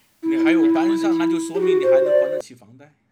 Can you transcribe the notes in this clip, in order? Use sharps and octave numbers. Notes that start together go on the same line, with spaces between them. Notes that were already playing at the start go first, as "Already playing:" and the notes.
E4
G4
F#4
C5
D5